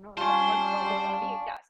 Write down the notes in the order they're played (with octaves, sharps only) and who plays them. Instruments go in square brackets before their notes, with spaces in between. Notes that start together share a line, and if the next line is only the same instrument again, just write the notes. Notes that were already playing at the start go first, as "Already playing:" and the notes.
[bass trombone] G3 [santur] C#4 F4 [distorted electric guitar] C5 [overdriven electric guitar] D5 A5